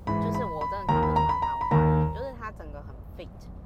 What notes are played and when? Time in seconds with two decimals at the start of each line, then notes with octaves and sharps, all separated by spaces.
0.07 G#2 E3 B5
0.35 B5
0.61 B5
0.89 D#2 D#3 A#5
1.03 B5
1.16 A#5
1.29 B5
1.42 A#5
1.61 B5
1.71 D#2 D#3 A#5